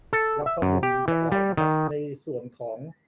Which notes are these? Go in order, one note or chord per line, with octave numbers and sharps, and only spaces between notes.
A4
E5
F#2
G4
E3
G3
D#3